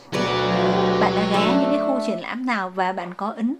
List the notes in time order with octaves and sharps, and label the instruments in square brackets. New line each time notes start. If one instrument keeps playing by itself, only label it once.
[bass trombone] D2 [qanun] B2 B4 D5 [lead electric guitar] F#3
[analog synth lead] G4
[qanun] A3 [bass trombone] D4 [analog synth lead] E5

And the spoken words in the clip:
ừ, ờ, bạn đã ghé những cái khu triển lãm nào và bạn có ấn